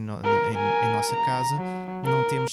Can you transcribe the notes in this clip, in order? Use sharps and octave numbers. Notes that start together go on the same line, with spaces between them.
A#4
A#4 G#5
A#5
F#3
A#4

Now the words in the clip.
no, em, em nossa casa, não temos